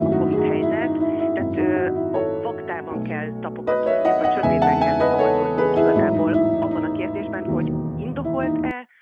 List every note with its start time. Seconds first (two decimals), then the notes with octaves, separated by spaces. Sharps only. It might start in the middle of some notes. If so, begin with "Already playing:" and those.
Already playing: G#1 F#2 D#3 F#3 A3 E4
0.12 D#4 F#4
0.32 G#4
0.37 D#4 F#4
0.62 E4
0.81 D#4
1.00 E4
1.19 E4
1.38 G#1 F#2 D#3 E4
1.57 D#4 F#4
1.76 D#4 F#4
1.96 E4
2.14 A4 C#5
2.91 B1 B2 A3
3.67 B4 D#5
3.86 C#5 E5
4.05 D#5 F#5
4.24 D#5 F#5
4.43 E2 C#3 G#3 E5 G#5
4.62 F#5 A5
4.81 E5 G#5
5.00 B4 D#5
5.19 A4 C#5
5.57 G#4 B4
5.76 E4 G#4
5.95 A1 G#2 F#3 A3 E4
6.15 D#4
6.34 E4
6.53 D#4
6.71 D#4
7.48 E1 D#2 D#3 F#3
8.24 E4
8.43 D#4